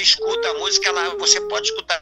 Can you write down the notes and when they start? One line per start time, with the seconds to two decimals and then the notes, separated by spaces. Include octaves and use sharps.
0.19 A4
0.32 A#4
0.46 A4
0.58 G#4
0.72 G4
0.85 G#4
0.97 G4
1.11 G#4
1.17 G4
1.23 G#4
1.66 A4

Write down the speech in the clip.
escuta a música, ela, você pode escutar